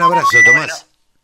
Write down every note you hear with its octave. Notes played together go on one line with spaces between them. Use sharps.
C6
A#5
C#6
B6